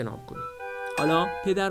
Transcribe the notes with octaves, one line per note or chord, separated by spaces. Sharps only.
G4
B4 E6
G4 B4 G5 G6
F5 G#5 G6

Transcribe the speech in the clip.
نام کنی. حالا پدر